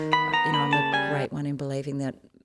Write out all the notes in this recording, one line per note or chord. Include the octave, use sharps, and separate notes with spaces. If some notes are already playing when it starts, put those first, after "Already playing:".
Already playing: D#3
B3 B5
B3 A#5
A#3 B5
C#3 A5
G3 G#5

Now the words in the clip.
uh, you know, I'm a great one in believing that